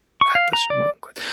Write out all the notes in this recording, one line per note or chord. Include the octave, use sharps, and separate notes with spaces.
C#6
F5
A#5
D5